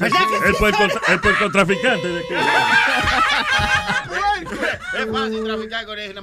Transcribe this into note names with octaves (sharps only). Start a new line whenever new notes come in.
C#6
B4 C5
A#4 A5
D#5 G#5
D#5 G#5
A3